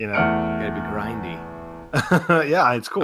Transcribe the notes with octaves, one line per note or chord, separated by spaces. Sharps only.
E2 A3 F#5 F6 C#7 D7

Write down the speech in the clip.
You know. Gonna be grindy. yeah, it's cool.